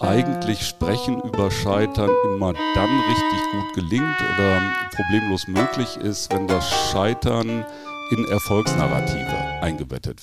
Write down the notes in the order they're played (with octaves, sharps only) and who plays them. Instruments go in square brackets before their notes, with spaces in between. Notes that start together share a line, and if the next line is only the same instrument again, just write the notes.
[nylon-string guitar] F3
B3
A4
C#4
B4
[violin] D#4 B5
[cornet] F#4
G#5
[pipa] E4 F#4 D5 E5
A#4 G5
C#4 F4 F5 C6
D#3 G#3 F#4 G4
[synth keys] D4
[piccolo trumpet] D6
[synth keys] C#3 G4 [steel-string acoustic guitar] E3 B3 C5 [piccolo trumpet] F#5
[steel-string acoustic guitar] D2 G#5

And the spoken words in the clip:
eigentlich Sprechen über Scheitern immer dann richtig gut gelingt oder problemlos möglich ist, wenn das Scheitern in Erfolgsnarrative eingebettet